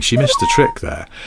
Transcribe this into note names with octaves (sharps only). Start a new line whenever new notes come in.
D#5
D5
C5
C#6
A#5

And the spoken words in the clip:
She missed the trick there,